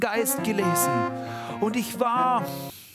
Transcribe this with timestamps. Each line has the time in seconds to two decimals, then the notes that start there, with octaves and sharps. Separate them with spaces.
0.15 C4 C#4
0.28 C#4
0.37 F3 E4
0.60 A#2 F4
0.82 C4
1.04 A#2
1.26 A#2
1.50 A#3
1.71 A#3
1.94 A#3
2.16 F3 E4
2.38 C#3 C#4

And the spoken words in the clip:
Geist gelesen. Und ich war